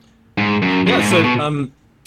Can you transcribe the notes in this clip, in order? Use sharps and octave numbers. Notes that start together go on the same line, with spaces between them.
G#2
F#2
F#2
G#2
A2
B2